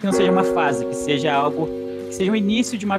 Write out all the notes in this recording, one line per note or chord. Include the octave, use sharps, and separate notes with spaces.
C4 F#4 A#4 C#5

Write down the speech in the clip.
que não seja uma fase, que seja algo que seja o início de uma